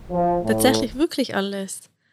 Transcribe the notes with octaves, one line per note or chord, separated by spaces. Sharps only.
F3
A2